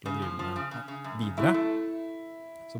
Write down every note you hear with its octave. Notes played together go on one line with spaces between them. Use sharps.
C#3
F3
F3
C#3
C#3
C#3
F#2
C#3
F#2 E4
A3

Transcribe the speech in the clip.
til å drive med Ja. videre. Så